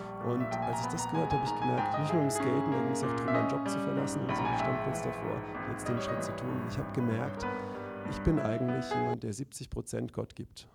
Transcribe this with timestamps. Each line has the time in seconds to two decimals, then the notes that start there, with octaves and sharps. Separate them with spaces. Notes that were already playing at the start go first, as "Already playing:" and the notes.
Already playing: A#1 G3 C#6
0.20 A#2
0.40 E5
0.51 A#1 G5
0.62 G#5
0.73 A#5
0.84 B3 B5
0.99 A#5
1.14 G#3 G#5
1.31 G#5
1.46 D#3 A#5
1.62 G#5
1.78 G#2 G5
1.94 D#5
2.09 E4 G#4
2.35 C#4 G#4
2.72 A#3
3.03 A#2
3.28 E5
3.34 C#4 D#5
3.66 G3
3.97 G#2
4.29 A#1 B5
4.38 A#5
4.45 G#5
4.53 G5
4.60 G#3 E5
4.92 E3
5.23 G#2
5.54 G#1
5.85 G3 D#5
5.97 C#5
6.08 D#5
6.17 E3
6.48 G2
6.80 G#1
7.00 B4
7.11 G2 C#5
7.37 A#4
7.43 B3 B4
7.75 G3
8.05 G2
8.37 E4
8.68 B3
8.91 G#4